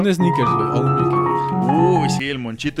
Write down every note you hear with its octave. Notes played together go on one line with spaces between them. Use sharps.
C#3 A#5
B5
D6
F3 D#6
E6
C#3 E6
E6
F3 D#6
C#6
C#3 A#5
F#3
G#5
C#3 A5
G#5
F#3